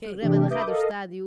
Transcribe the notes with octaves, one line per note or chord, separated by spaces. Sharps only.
C3 E3 A3 D4 G4
B4 E5 D6 D#6 G6
A4 A#4 D#5 F5